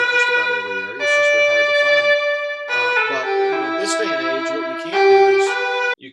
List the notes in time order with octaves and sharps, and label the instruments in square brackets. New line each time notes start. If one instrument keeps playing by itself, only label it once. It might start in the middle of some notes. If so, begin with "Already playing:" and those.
Already playing: [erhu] B4
D5
B4
A4
G4
E4
G4
B4